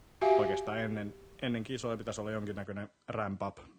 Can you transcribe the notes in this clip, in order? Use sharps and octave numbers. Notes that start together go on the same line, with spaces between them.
F#4 G4 E5 F5 G#5